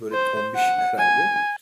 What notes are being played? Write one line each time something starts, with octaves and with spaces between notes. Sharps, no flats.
C5
F#5
G#5